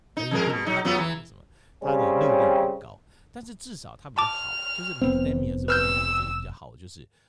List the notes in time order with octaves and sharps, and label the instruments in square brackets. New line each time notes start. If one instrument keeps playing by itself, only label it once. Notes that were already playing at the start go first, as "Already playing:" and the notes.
[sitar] D#4
F2 G#3 A#4
B2
F#3 D#4
F#3 B3 F4
E3
[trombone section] C#3 G3 C4 C#4
[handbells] A5 D6 [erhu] F6
[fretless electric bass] F1 B3 C4
[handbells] B4 F6 G6 [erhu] E6